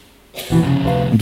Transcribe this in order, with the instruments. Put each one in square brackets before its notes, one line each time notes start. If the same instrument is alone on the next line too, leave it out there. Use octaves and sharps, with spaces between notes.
[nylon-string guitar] B2 E3 B3
[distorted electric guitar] C2 F2 [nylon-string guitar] C#3
[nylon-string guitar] D2 B4 F5